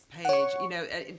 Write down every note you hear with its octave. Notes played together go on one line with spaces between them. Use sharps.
C#5 F#5 C#6